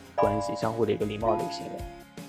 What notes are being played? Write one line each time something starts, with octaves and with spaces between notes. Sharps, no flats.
D5 F5 G#5 B5 C6 D6
F4 F5 A5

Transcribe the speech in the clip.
关系，相互的一个礼貌的一个行为，